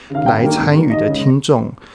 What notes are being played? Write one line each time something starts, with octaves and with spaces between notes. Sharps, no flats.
D#2 C#3 F5
G#1 G5
G2 D#3 A#3
G#1
G2 D#3 A#3
D#2 D#5
C#3 G#3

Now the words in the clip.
来参与的听众